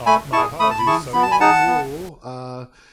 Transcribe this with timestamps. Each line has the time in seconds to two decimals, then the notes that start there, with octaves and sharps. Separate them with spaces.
0.06 A3 G#5 B5
0.33 E4 A5 C#6
0.37 G#4
0.60 A3 B5 D#6
0.70 A5
0.79 B5
0.86 E4 G#4 A5 C#6
1.13 B3 B5
1.23 A5
1.31 G#5 B5
1.40 D#4 G#4 F#5 A5
1.67 B3